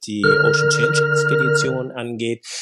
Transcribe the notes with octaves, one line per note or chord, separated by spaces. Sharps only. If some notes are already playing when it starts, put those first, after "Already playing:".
D3 A#4 F6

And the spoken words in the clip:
die Ocean Change Expedition angeht.